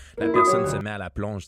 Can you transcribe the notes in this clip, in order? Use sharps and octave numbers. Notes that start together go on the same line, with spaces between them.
A#3 E4
F#4 D#6
F#3 G4 C#5
D2